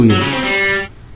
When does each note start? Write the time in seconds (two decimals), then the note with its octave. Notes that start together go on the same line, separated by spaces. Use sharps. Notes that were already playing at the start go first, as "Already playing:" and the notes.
0.10 F#3
0.22 C#3
0.33 C4
0.44 G3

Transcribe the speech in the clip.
vida.